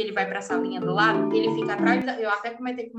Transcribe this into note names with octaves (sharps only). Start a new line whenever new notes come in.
F#3 B4
B3 D4 A4
E3 A4
E4
G4
A3 D4 F#4
E4
D3 E4
F#4
G3 D4 E4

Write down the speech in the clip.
ele vai para a salinha do lado, ele fica atrás, da, eu até comentei com